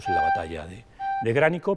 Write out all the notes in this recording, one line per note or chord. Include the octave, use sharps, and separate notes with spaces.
G5
G5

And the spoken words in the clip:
es en la batalla de, Gránico,